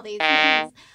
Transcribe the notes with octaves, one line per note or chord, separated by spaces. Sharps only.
D#3